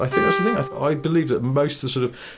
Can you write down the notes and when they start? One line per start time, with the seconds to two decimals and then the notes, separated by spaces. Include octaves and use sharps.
0.11 G4